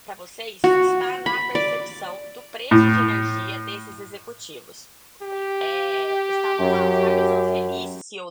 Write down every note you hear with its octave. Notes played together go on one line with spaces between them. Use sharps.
F#4
B5
D5
A2
G4
F#2